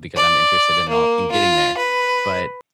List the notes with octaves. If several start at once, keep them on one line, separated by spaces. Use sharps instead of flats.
D5
A#3
F4
B4